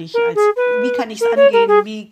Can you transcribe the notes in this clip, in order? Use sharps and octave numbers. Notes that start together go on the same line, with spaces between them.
A#4
G#4
B4
A#4
C#5
A#4
G#4